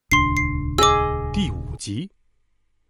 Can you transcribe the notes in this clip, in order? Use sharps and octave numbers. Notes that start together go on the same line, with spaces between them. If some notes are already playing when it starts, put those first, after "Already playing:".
D#1 C#2 D4 C6 C7
C7
G#4 D#5 D6 E6